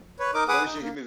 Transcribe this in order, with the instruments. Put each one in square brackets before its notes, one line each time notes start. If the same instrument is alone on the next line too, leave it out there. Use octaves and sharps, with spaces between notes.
[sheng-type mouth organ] B4 C#5
D#4 A#4 D#5 D6
G#4 B4 F#5 D6 D#6
D#4
A#3